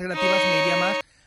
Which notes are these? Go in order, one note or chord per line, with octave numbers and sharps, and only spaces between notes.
D#4 C#5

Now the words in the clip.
relativas me iría más